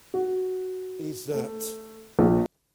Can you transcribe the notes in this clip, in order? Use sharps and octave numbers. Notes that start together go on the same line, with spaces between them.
F#4
A3
A#1